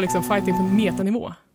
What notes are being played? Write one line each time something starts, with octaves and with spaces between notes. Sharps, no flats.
B2 A5
F#3
A5
B2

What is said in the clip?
liksom fighting på en metanivå.